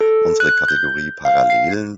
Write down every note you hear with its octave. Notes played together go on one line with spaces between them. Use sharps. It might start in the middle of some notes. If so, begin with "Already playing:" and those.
A4
F#6
G6
F5
C7